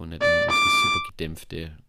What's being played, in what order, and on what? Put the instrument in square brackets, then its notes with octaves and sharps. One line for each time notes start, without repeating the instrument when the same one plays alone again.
[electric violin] D5
D6